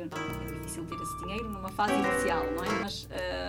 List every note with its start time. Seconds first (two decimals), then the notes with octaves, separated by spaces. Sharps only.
0.12 D#3 E4
0.92 D6
1.88 B3 C#4 E4 G4 C#5
2.04 C4 B4 A#6
2.66 A3 A#3 E4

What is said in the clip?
é difícil ter esse dinheiro numa fase inicial, não é? Mas, uh,